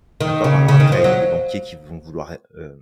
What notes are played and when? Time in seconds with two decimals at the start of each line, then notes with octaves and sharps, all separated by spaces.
0.21 D#3
0.44 C#3
0.68 C#3
0.80 D#3
0.92 F3
1.04 F#3